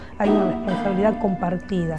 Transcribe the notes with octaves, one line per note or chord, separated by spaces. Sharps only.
A#3 D#4 E4 G4 E5 F#5 D#6
D3 D#3 F5 B5 G6